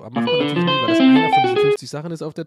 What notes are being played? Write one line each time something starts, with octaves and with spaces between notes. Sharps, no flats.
A#2
B4
D3
F3
C5
E4
C4
A4
G5
F#4
G#4